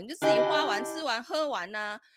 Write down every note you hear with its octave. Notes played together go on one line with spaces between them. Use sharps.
D4 E4 G4 D#5 G#5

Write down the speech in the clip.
你就自己花完、吃完、喝完呐、啊。